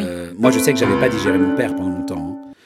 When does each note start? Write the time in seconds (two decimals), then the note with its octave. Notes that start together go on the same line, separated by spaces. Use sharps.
0.43 A3 C4 B4 E5 D7
0.82 C#2 F4
1.26 C#4 D4 A4 F#6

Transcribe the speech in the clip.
Euh, moi, je sais que j'avais pas digéré mon père pendant longtemps.